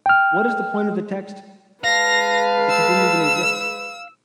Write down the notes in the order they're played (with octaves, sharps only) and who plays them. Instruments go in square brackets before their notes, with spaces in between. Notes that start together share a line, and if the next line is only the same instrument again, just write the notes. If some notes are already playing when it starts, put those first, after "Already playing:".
[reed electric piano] G5 F6
[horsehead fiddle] G#3 B4 [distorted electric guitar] F5 [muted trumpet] A5 [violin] A#6
[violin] E6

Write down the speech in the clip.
what is the point of the text if you didn't even exist?